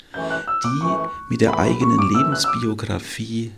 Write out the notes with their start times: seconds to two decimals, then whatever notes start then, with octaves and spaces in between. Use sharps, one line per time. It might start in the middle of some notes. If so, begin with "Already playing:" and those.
0.14 F#2 E3 A3 G6
0.30 F#6
0.47 E6
0.64 D6
0.81 F#2 E3 A3 C#6
1.48 F#2 E3 A3 B5
1.65 B5
1.81 C#6
1.98 D6
2.14 F#2 E3 A3 E6
2.32 F#6
2.44 E6
2.48 D6